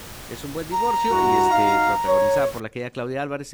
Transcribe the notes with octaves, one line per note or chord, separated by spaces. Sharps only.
A#5
G2 E4 F#4
D#4 F#4 F5
C#5